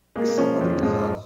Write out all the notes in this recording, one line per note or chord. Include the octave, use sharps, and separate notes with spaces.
G#3 A#3
A#3
F3 C#4
F2
F3 G#3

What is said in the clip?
mas são padronizados.